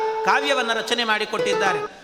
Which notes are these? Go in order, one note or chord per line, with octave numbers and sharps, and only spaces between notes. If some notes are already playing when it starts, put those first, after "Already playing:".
Already playing: A4
B4
A4
G#4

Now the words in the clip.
ಕಾವ್ಯವನ್ನು ರಚನೆ ಮಾಡಿಕೊಟ್ಟಿದ್ದಾರೆ.